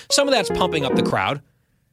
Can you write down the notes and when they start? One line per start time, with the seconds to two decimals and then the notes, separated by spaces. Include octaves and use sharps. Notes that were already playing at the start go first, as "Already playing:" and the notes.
0.10 C#5
0.24 B4
0.36 A#4
0.50 F2 F4 G#4
0.81 B4
0.90 F3 G#3 B3 D#4 F#4 A#4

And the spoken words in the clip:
Some of that's pumping up the crowd